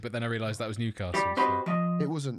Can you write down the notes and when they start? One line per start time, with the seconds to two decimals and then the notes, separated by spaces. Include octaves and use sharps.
1.14 G3 G4
1.37 C4 F#4 G4 B4 C5 D#5
1.66 F3 D#5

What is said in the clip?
but then I realised that was Newcastle. So It wasn't.